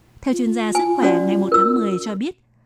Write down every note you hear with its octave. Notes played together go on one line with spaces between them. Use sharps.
F4
G#5
C#4 F#4 D5
A#4 E6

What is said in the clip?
theo chuyên gia sức khỏe ngày 1 tháng 10 cho biết,